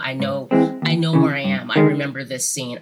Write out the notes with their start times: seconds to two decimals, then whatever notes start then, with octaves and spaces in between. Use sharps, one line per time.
0.20 G#2
0.51 E3 G#3 C4
0.82 D#2
1.13 C#3 E3
1.44 G2
1.76 D#3 G#3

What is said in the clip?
I know, I know where I am. I remember this scene.